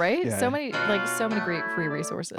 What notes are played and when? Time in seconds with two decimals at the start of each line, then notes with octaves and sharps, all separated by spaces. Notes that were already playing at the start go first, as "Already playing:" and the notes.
0.73 B2 F#3 F4 F#4
1.31 A3 B3
1.54 E4
1.90 D5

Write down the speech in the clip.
Right. Yeah. So many, like, so many great free resources.